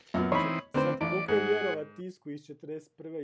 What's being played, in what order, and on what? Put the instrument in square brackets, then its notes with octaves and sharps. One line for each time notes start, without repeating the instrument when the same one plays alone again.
[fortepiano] F#2 A#2 B3
[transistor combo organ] E3 C4 D#4 [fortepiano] C#5 B5
[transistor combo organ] D3 [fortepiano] C4 B4 C5
[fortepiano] A1 [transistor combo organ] D5
[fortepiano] G#2 [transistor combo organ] G#4 F#5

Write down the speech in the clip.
Če- sad koliko je vjerovat tisku iz 41.